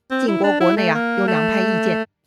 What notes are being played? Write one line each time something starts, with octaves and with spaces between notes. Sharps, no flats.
C4
E4
D4
E4
A3
A#3
A3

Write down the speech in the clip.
晋国国内啊有两派意见，